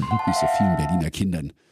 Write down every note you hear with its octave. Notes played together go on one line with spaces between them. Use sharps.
C6
F#5
A5
F5
E5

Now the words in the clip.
wie es so vielen Berliner Kindern